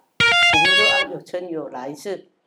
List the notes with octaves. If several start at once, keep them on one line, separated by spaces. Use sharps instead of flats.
A#4
F5
F5
G#5
C#5